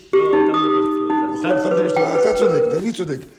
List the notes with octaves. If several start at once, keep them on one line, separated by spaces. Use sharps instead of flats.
G4
D#4
D#6
D#4
C#5
B4
G5
B4
A#4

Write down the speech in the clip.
לא, אתה מדבר שטויות, זה נכון, אתה אתה מדבר צודק. שטויות, אתה צודק, אני צודק.